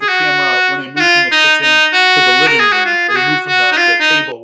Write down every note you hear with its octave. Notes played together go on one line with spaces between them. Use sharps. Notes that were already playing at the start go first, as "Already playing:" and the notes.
G#4
F#4
F#4
F4
D#4
D#4
F#4
A#4
G#4
F#4
F4
G#4
F#4
F#4
D#4
F4
D#4